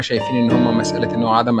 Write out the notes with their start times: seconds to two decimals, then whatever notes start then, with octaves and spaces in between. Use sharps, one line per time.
0.17 D5 A#5
0.50 F#2 D3 D#4 F4 D5 A5